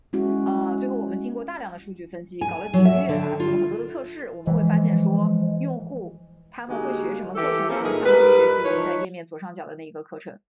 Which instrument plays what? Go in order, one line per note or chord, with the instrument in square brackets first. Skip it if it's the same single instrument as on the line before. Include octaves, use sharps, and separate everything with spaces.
[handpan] G#3 C#4 E4 F#4
[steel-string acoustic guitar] G#5
F#3
E5
D3
F4
[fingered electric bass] E3 [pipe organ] F3 G#3
[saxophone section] D3 G#3 A#3 D#4 F#4 G4
E3 G4 A4
A#3 C4 C#4 E4 A4
A#2 E3 D#4 G#4 A#4
G#2 G3 A#4 B4
E3 F3 D#4 B4 C#5